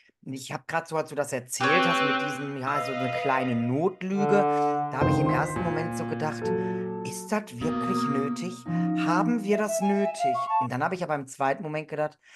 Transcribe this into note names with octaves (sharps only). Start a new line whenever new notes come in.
C4 G4 B4 C#5
B4 D#5 F5 E6
D3
C#2 D3 D#3 C5
C6 B6
A#2
F#3 A4
B2 A#3 A#4 D#6
F3 C#4 D#4
E5
E5
G#5
E5
F5
C#6
A5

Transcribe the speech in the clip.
Ich habe gerade so, als du das erzählt hast, mit diesem, ja, so eine kleine Notlüge, da habe ich im ersten Moment so gedacht, ist das wirklich nötig? Haben wir das nötig? Und dann habe ich aber im zweiten Moment gedacht,